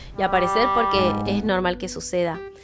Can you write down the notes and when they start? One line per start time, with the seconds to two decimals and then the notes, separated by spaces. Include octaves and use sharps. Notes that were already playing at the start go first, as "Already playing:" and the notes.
0.17 G3
0.95 G#2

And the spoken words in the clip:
y aparecer porque es normal que suceda.